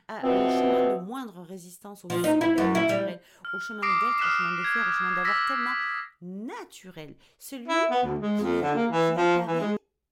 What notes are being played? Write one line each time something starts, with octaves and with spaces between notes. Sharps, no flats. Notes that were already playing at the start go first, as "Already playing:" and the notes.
B2 E3 F3 B3 C4
F3
D#4
E4
F#2
E4
G3
F6
D6 D#6 A#6 C7 D7
D#6 F6 F#6 B6 E7
G#6
E6 A#6 B6
E4
B3
D2
G#3
F2
D3
A#3
E3
F3
E3
G#3